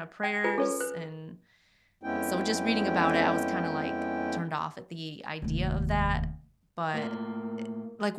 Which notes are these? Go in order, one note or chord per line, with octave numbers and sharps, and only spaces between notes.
G5 G#6
F4 G#4 A4 B4 G#5
C#4 A4 B4 C#5
B4 F#6
F2 G#3 B3 C#4 E4 G5
F1 D#2
A2 A#3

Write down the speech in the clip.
of prayers, and so just reading about it, I was kind of like turned off at the idea of that. But like,